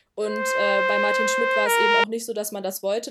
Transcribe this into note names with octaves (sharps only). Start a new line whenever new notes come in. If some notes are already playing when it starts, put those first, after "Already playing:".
C5
A#4